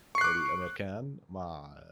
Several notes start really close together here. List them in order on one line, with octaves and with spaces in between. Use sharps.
C#6 C7 F#6 D6